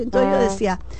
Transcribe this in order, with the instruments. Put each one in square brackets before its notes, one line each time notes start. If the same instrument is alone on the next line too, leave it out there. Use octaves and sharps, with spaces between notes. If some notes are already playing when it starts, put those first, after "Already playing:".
[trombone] G3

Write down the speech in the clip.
Entonces yo decía,